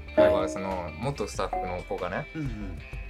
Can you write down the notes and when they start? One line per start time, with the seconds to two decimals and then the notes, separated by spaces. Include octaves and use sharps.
0.18 D#4 F#4 C#5 D#5
1.53 F#4 C#5 F#5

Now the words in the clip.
はい。ーライブハウスの元スタッフの子がねうんうん。